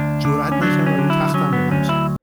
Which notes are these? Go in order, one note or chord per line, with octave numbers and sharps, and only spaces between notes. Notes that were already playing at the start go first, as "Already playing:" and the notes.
Already playing: D2 D4
D3
C#4
F#3 D4
C#4
D3
E4
F#3 C#4
B3
D2 C#4
E4